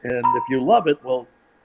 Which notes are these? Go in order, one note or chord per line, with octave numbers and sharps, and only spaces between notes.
A#5 B5